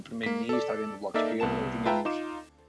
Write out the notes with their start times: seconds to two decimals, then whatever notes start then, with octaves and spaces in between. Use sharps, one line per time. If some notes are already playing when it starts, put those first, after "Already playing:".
0.23 A#3 B6
0.49 A4 D5
1.14 A#3 D#4 A4 A#4 D5 E5
1.40 C2 B3 A5 E7
1.86 F4 B4 E5 G5 A5 A#5
2.05 D#4 F4 D6 E7